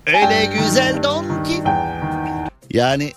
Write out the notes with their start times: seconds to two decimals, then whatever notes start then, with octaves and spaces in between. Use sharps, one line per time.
0.14 G#5
0.22 G2 G5
0.58 D#3
0.94 G2
1.30 D#3
1.65 E2 G5
2.02 D#3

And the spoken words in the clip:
Öyle güzel don ki. Yani